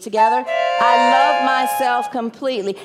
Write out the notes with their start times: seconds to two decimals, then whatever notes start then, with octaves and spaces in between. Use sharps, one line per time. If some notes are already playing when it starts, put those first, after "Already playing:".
0.17 A5
0.46 C5 D5 E5 F5
0.78 A#5
1.19 G#5